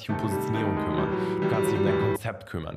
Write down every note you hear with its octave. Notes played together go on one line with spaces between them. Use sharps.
C3 D#3 A3
G3
C3 D#3 A3
G#3
F#3
A2 E3 G3
F#3
A2 E3 G3
G3
F#3
G3
A2 E3 G3
G3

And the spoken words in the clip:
dich um Positionierung kümmern, du kannst dich um dein Konzept kümmern.